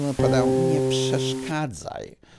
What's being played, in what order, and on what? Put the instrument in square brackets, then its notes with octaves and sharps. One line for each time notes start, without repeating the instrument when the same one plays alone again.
[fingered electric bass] C3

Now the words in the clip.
mu odpowiadają, nie przeszkadzaj.